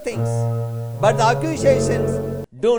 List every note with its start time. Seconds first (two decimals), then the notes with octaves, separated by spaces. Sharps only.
0.11 A#2
0.94 C#3
1.56 F#1 A3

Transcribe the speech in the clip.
things. But the accusations do